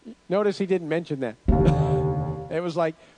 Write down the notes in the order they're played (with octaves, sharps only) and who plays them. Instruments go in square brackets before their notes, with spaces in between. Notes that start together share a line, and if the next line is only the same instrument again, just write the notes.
[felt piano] F1 D#2 [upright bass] D3